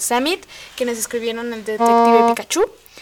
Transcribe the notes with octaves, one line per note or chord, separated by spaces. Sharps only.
A#3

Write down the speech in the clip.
Samit, quienes escribieron el detective Pikachu.